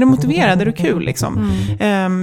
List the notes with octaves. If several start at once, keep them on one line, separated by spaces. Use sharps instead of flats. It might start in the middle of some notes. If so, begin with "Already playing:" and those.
C3
D3
D#3
F3
D#3
F3
D#3
F3
F3
C3
A#2
G2
F2
G2
G#2